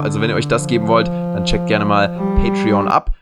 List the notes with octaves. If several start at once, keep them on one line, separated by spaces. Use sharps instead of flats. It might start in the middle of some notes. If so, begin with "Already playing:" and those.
Already playing: D3
F3
G3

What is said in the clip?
Also wenn ihr euch das geben wollt, dann checkt gerne mal Patreon ab.